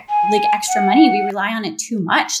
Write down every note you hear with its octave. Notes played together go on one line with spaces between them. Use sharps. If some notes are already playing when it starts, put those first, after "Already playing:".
G#5
F#5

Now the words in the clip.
like extra money, we rely on it too much.